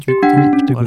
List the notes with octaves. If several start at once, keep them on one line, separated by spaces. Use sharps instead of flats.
G4
D4 F#5
D4
C#4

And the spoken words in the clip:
Tu m'écoutes hein? Oui, je t'écoute.